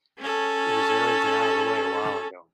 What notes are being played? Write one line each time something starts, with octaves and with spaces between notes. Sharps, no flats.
C#4 A4